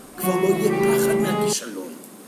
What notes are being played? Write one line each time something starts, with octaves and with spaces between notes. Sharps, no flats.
C#3 E3 F#3 A3 F#4
G3 G4
G#3 G#4